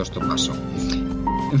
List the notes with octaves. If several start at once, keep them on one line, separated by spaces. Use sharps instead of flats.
F2 C3 G3 C4 E6
F2 C3 G3 C4
C3 G3 C4 A#5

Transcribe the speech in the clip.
esto pasó. En